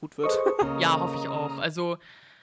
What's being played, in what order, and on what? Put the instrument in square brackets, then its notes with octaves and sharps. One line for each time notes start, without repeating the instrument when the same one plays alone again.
[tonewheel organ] G#4 B4 [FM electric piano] A4 D#5 C#6 [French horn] C5
[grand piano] C#3 [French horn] A#3 [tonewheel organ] A#5 D#6